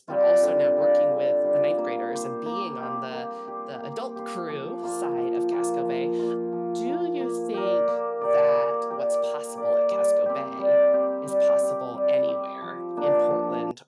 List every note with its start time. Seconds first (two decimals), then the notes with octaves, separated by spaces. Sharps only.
0.08 G3 C4 F4
0.42 D3
0.77 G3 C4 F4
1.11 D3
1.44 G3 C4 F4
1.78 A#3
2.12 G4 C5
2.46 A#3
2.80 G4 C5
3.13 A#3
3.48 G4 C5
3.82 A#3
4.16 G4 C5
4.49 F3
4.83 A#3 F4
5.18 F3
5.51 A#3 F4
5.85 F3
6.19 A#3 F4
6.52 F3
6.87 A#3 F4
7.20 A#3
7.54 G4 A#4 D5
7.88 A#3
8.21 G4 A#4 D5
8.55 A#3
8.90 G4 A#4 D5
9.23 A#3
9.58 G4 A#4 D5
9.91 G3
10.26 C4 G4
10.59 G3
10.93 C4 G4
11.27 G3
11.60 C4 G4
11.94 G3
12.28 C4 G4
12.62 F3
12.97 A#3 D4
13.30 F3